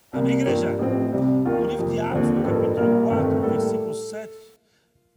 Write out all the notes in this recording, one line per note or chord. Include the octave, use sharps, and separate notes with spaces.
C2 C3 G3 A#3
G2 F3 A#3 G4
A1 A2 F3 C4
C2 C3 G3
D#2 D#3 A#3 F4
G4
F2 C3 F3 A#3
D#2 D3 F3 C4
G4
A1 G2 F3 A#3 A4
A#1 A#2 G3 A#4
G1 F2 D#3 A3
A2 G3 A#3 A4